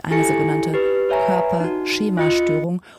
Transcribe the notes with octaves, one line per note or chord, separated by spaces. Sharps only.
E4 G4 A4 G#5 A#6 C#7
G4 B4
B4 C#5 E5 G#5 A#5
D#4 F#4
F4 D#5 C#7